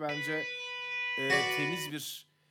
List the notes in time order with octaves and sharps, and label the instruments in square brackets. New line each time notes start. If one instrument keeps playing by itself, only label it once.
[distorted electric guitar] B4
[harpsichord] F#4 D5